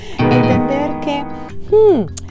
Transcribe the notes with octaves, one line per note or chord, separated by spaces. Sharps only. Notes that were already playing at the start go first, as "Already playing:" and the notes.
B2 D#3 G#3 B3
B2
A#2
F#2